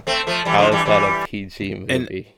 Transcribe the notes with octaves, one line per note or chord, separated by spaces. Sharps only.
A3 C4
F3 A3
E3 G3
D3 F3
E3 G3
E3 G3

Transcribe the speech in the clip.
How is that a PG and movie?